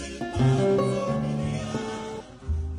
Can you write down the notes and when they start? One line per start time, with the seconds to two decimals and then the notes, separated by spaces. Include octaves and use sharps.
0.21 F4
0.39 C3
0.58 G3
0.78 C#5
1.08 D2
1.74 A4